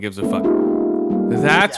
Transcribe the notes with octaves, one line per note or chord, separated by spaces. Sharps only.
G#3 A#3 B3 C#4 E4 A4
B3 D#4 F4 G4 G#4 F5
A#3
G3 A#3 F5
E3 G4 A4 F#5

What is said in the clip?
gives a fuck. That's